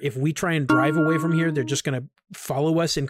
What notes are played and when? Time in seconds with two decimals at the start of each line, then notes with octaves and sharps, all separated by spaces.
0.70 D#4 C#6 F6